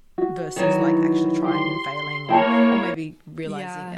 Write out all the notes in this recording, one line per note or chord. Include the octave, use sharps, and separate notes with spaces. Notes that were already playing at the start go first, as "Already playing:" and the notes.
F#4
D#3 E3 F#3
G4 C6
A#3 E4 G#4 C#5 G5 A5